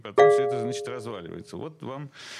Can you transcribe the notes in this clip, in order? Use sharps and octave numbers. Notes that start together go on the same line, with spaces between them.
G#4 D5 F5